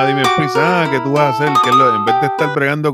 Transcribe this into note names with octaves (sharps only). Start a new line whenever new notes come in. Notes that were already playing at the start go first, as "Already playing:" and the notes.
Already playing: G4
F#4 D6
A#4
E4
A4
F#4
D#6
D6
D#6
A4
G4
B4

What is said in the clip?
a Damian Priest, ah, que tú vas a hacer, que lo- en vez de estar bregando